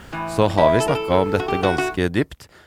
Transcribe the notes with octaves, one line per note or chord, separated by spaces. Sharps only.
A2 E3
E4
A4
A#4
A4
F#4
G4
F#4
F#4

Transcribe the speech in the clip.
så har vi snakka om dette ganske dypt.